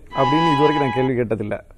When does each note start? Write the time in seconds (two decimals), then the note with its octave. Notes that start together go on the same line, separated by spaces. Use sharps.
0.13 G#5 B5